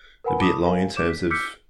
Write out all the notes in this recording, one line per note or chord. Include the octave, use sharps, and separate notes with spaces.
A#4 B4 F#5 G#5 B5
A5 B5 D6 D#6
A#4 F5 G#5
D6 G6 E7
B6
D6 E6 F6 G6 B6 C#7